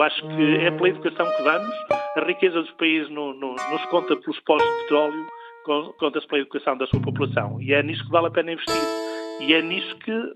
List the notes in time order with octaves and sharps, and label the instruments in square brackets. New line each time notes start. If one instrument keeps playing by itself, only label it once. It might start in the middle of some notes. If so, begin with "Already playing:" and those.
[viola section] D#3
D#5
[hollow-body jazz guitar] D5 G#5
[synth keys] F#4 D#5 C6 D6
[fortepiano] A#4
[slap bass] A2 C#3 F#3 B3
[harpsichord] E4 A4 E5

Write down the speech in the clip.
acho que é pela educação que vamos. A riqueza dos países não, nos conta pelos postos de petróleo, conta-se pela educação da sua população. E é nisso que vale a pena investir. E é nisso que